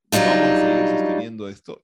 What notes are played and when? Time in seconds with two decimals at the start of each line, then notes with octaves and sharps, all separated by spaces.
0.12 F#3 G3 D4 D#4 F4